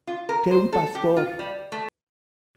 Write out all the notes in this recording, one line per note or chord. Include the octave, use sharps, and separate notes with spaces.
F4
A#4
C5
A4
G4
F4
G3
A3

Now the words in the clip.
que era un pastor.